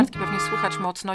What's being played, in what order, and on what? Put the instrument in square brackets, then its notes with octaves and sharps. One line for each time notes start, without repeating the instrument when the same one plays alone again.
[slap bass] D#3 [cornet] F4 [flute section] G#4 D6